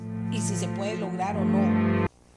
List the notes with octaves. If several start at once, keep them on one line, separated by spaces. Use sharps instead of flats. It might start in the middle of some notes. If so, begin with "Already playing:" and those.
Already playing: A2 F3 A3
G2 F3 A3